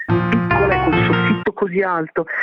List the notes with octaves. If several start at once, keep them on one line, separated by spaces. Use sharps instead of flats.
A#2 F3
C2 F4
F#4
A#2 F3 A4
A#4